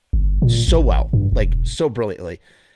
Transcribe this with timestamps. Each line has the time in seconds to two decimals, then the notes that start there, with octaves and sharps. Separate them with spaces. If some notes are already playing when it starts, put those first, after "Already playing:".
0.13 G1
0.42 A#2
0.68 G#1
1.13 G2
1.32 E1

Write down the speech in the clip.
so well, like so brilliantly.